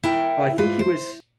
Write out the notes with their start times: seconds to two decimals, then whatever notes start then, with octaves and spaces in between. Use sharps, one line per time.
0.03 E4 A#4 G5
0.58 G#2 F4 B4 D5
0.79 C5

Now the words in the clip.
But I think he was